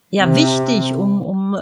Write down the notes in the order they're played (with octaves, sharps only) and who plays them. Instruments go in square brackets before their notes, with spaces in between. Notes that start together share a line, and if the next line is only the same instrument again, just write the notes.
[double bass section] C3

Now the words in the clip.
ja wichtig, um, um